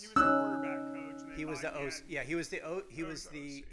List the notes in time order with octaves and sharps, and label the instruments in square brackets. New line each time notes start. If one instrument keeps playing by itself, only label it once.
[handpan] C#4 D#4 [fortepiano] E6 F#6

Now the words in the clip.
A, he was a quarterback coach. he was the OC. Yeah, he was the O. He was the OC.